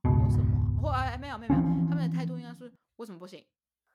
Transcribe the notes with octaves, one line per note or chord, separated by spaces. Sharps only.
E1 C#2 G#2 B2
E3 F3 C4 C#4